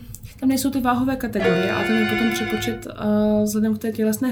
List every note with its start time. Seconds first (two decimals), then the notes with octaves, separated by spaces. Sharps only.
1.40 F4 A#4 C#5 E5 F#5